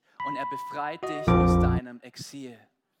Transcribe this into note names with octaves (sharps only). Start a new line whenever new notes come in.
B5
F#4 D#5
A#1 F2 F3 D6